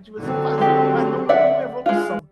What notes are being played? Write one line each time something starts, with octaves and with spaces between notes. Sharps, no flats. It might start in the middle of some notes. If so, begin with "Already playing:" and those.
D3 F#3 C4
G#3 G4
D5 E5 F#5
G#3 F4